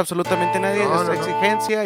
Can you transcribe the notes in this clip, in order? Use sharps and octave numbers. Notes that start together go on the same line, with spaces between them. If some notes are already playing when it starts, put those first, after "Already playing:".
A#2 A3 D4
D4